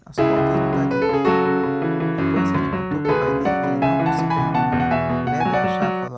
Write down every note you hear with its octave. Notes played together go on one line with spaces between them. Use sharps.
C#2 E4 G#4
C#2
F#3
C#3
C#3 B4
A4
C#3 G#4
F#3 F#4 A4
C#3
C#3
E3
E3
F#2
F#3
D2
F#3
D3
A4
D2 G#4 B4
C#3
F#3 D5 F#5
C#3
C#2 E5 G#5
E3
F#5 A5
E3
G#5 B5
C#2
B2 F#5 A5
E2
F#5
B2 E5 G#5
B2
B2 F#5
G#5
F#3
D5 F#5
F#3
F#3